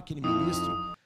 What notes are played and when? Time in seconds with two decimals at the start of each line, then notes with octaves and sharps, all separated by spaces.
0.24 F2 D#4 E4 D#6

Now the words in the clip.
aquele ministro